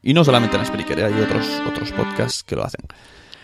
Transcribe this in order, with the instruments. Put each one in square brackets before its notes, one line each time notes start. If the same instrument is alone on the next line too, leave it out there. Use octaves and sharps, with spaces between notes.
[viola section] G3 C4 D#4
D3 A3 C4 D4
D4
G3 D4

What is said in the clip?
Y no solamente en Spreaker, ¿eh? hay otros, otros podcasts que lo hacen.